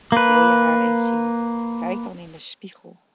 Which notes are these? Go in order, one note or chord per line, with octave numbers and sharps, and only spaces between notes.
A#3 B4